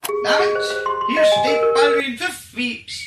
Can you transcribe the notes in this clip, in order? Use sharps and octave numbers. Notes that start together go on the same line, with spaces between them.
G#4
D#5
G#4
C5
C5
C6
C6
D#5
G#5
A#4
A#4
A#4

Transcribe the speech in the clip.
Abend, hier steht Baldwin Pfiff, wie